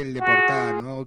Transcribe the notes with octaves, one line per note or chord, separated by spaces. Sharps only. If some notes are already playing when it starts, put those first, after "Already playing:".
F4 F#4 G#4